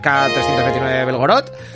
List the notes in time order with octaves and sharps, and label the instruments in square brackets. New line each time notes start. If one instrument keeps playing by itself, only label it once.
[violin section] A#3 F4 G#4 D#5